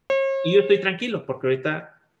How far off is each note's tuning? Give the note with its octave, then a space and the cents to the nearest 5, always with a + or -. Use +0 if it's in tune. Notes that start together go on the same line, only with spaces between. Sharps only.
C#5 -45